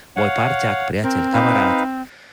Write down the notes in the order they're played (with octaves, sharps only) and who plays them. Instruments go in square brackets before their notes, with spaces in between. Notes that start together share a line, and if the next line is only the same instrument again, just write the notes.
[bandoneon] C#5 F5 F#5
[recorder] C4 [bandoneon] A#4
[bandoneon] D#4 B4 F5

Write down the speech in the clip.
môj parťák, priateľ, kamarát